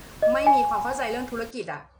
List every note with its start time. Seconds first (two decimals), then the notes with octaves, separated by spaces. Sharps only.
0.22 D#5
0.47 G#5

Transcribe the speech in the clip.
ไม่มีความเข้าใจเรื่องธุรกิจอะ